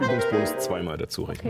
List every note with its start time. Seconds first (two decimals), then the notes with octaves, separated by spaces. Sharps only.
0.02 C5
0.08 C3 B4
0.18 A#4
0.30 E3 G3 A#3 D#4 G#4
0.54 C3